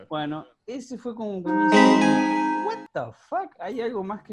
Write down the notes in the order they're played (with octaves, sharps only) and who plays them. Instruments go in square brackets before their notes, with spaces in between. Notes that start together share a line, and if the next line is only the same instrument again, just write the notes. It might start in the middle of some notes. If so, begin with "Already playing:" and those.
[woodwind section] F3 D#4
[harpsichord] G#3 C4 B5
G#5